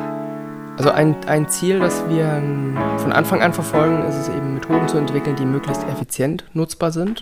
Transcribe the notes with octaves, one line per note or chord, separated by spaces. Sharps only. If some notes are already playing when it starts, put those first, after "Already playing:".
Already playing: D3 A3 E4 G#4
F#3 C#4 F#4
E3 G#3 B3 D4
A2 E3 G#3 C#4
E3 B3 E4 A4
E3 G#3 B3 F#4 A4
D3 F#3 A3 C#4 G#4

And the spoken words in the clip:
Also ein, ein Ziel, das wir von Anfang an verfolgen, ist es eben, Methoden zu entwickeln, die möglichst effizient nutzbar sind